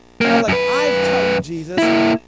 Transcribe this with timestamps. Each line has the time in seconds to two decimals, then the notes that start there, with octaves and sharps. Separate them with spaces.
0.21 A#3 C#4
0.49 F#2 B4
1.78 A#3 E4